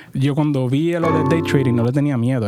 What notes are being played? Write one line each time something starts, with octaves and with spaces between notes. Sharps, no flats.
G2 C3 D4 F4 A4 C#5 D5 A5